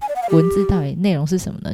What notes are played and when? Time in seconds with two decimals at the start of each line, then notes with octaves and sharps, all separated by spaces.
0.02 G#5
0.09 D5
0.16 F#5
0.23 F5
0.30 G4